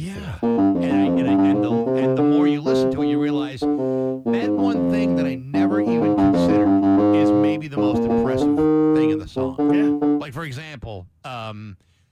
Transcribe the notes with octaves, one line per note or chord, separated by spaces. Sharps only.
A#2
G2
F2
G2
F2
F2
G2
G2
G#2
A#2
C3
C3
D3
C3
D3
D3
C3
A#2
G#2
G2
F2
G2
G#2
A#2
G#2
G2
F2
G#2
G2
G2
G#2
G#2
A#2
A#2
C3
D3
D#3
C3
D3
D3
D3